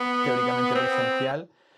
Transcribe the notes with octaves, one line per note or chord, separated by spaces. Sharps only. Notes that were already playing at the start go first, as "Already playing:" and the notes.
Already playing: B3
C4